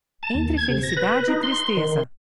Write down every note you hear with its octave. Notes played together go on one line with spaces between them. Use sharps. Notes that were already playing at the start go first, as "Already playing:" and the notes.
A5
D#2
G#6
C3
A#6
B4
D#4
C6
D#3